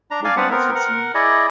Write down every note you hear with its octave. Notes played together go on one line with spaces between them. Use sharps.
D4 A#5
D5 F5 G#5
B3 C4 B4 F#5 A5
B3 C4 A#4
A#4 F#5
E4 G#4 D5 D#5